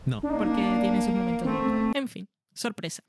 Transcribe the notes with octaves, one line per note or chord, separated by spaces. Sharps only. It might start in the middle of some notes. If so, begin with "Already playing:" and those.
D4
A#3 D#4
D4
A3 C4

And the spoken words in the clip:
No. Porque tienen sus momentos de humor. En fin, sorpresa.